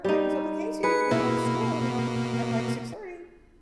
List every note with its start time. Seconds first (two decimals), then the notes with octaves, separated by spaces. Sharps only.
0.04 G3 D#4
0.83 G#4 B4 C#7
1.11 B2 A#3 E4